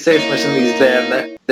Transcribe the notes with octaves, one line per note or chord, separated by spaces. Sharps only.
A#3 D#4 E4 C#5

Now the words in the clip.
Saints maçını izleyenler